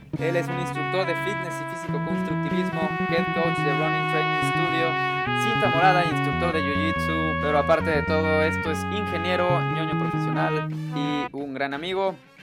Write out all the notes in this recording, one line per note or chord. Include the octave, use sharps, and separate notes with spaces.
D#3
C#3 A#3
B3
F#4
E4
E4
E3 E4
F#3
E3
F#3
E3 F#4
F#3
E3
F#3
E3
F#3
E3
F#3
E3
D#3
C#3
D#3
C#3
B2 G#4
C#3
B2
C#3
D#3
D#3
C#3 F#4
E2
F#2 C#5
F#2
E2
F#2 A#4
E2
F#2
A#4
F#2 G#4
C#3
D#3
E3
D#3
D#4
B3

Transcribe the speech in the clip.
él es un instructor de fitness y físico-constructivismo, head coach de Running Training Studio, cinta morada y instructor de Jiu-Jitsu, pero aparte de todo esto es ingeniero, ñoño profesional y un gran amigo.